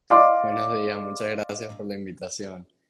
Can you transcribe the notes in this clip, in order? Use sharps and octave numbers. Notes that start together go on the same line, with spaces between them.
D5 D#5 F5 C6 D6